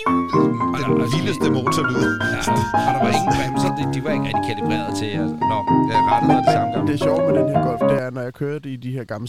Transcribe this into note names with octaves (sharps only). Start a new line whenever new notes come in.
F2 C#6
C3 D#3 G3 A#3 C6
F2 C6
C3 D#3 G3 A#3
G#1
G#2 G3 A#3
G#1 C#6
F6
G#2 G3 A#3
G6
A#1 G6
A#2 G#3 A#5
A#1 G#5
G5
A#2 G#3 F5
G5
C#2 G#5
C#3 G#3
C#2
C#3 G#3
G2 G#5
D#3 A#3
G2
D#3 A#3
F1 A#5
F2 C3 D#3 A#5
F1 A#5
G#5
F2 C3 D#3
G5
G#1 F5
G2 D#3 G3
G#1 C#5
C#5
G2 D#3 G3
D#5
D#2 F5
C#3 G#3 C#5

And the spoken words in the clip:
Den Og der- skal vildeste motorlyd. Ja, og der var ingen bremser. De, de var ikke rigtig kalibreret til... Altså. Nå, jeg rettede men, var det samme men gamle. det sjove med den her golf, det er, når jeg kørte i de her gamle